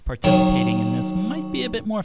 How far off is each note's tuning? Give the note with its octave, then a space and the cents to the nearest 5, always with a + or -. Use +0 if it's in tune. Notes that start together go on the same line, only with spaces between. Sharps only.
D#3 +0 F#3 +0 C#5 -45